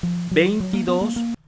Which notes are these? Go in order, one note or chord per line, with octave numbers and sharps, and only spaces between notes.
F3
F#3
F#3
A#3
B3
A#3
A#3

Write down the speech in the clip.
22